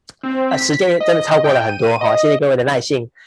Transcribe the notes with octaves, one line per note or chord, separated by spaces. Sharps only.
C4
B6
D#5
G5
D#7
D#5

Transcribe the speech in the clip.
呃时间真的超过了很多哈，谢谢各位的耐性，